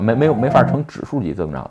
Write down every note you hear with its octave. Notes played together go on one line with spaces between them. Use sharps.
G5
F#5
F5
C3 F3 A#3 D5 E5